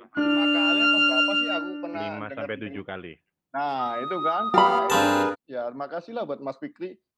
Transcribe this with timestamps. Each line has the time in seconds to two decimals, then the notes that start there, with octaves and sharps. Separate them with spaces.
0.17 D4 F6
3.79 D#6
4.54 B3 G4 F5 B5 F6
4.90 G2 C4 G#4 A#4 B4 A5